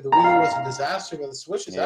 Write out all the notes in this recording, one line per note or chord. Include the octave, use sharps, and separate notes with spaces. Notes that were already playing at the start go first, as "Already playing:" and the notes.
A#5
F5
F5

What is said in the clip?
The Wii U was a disaster, but the Switch is Yeah.